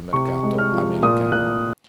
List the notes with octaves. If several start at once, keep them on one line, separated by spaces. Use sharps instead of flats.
C3 C#6
G#3
F6
F3
A#2 D#6
A#2 F#6